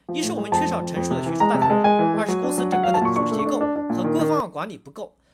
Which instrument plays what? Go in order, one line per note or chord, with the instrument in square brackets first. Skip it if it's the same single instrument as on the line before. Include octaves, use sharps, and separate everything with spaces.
[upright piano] F3
A2
G#3
F2 A5
F2
F2
F2
C3
E3
G#3 A#5
C3
A5
G#3
G#3 G#5
E3
G#3
F#3
D4
F#3
F#3 F#5
F#3 F5
A5
A#2 C#6
D4 C#6
A3
C#6
D4
D4
D4
A#2
D#3
D#3